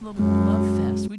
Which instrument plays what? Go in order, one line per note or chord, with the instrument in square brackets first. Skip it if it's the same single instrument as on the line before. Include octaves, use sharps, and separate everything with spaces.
[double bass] F#2 [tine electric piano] G#3
[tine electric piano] F#4